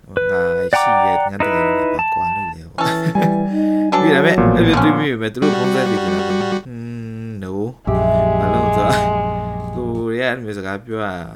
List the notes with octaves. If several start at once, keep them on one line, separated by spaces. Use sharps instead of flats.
B4
D5 F#5 G5 A#5 D6
D#4 E4 B4
A5
E3 C#4 A4
E3 G3 G#5
D#4
E3 F#3 D4 A4
A1 A#2 F3 B3
D3 C#4
G3 F#4
A#1 F#2 G#3 G4 E5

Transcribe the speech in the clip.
ငါရှိတဲ့ငါတငယ်ချင်းနေပါကွာလို့လဲပေါ့ ပြီးဒါမဲ့အဲ့လိုတွေးမိပေမဲ့သူတို့ဖုံးဆက်စီချင်တာဆိုဟွန်း no ဘာလို့ဆိုတော့ကိုရဲအဲ့မျိုးစကားပြောရ